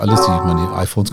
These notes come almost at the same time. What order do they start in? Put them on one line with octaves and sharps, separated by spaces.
A4 C4 F#3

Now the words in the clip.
alles, die, ich meine, die iPhones